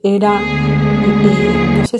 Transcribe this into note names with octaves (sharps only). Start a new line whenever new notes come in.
D2 D3 G#3 B3 G#4
G#4
D#2 D3 F3 B3